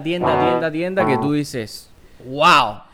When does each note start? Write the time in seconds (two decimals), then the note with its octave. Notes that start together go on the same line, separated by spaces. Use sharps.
0.21 F#2 B2 D3 F#3 D4
0.99 A2 A3 F#4 A4